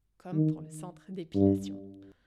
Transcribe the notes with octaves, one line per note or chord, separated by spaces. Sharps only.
D#3
G2